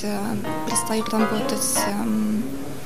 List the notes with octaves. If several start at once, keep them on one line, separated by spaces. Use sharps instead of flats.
D#3 D#4
F5 A#5 C6
D6
G4 B4 C#5 F5 D#6
C4 C#4
G#2 C#5 D#5 F5 A#5 B5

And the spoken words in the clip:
э, перестает работать, эм,